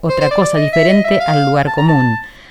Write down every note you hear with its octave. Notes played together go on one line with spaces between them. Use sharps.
C5
C5
D5
D5
D#5
E5
D#5
E5
F5
A5
A#5
A5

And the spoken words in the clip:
otra cosa diferente al lugar común,